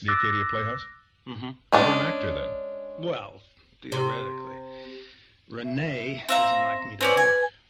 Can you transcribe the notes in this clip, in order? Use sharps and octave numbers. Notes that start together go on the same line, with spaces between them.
D6 E6 F#6 A6 A#6
G#3 C#4 D4
C3
E5
C4 E5 F5 A#5
C4 C#4 B4 D5
G#5